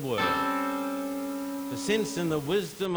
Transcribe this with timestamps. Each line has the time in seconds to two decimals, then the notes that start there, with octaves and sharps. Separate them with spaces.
0.18 G3 C4 C#4 A4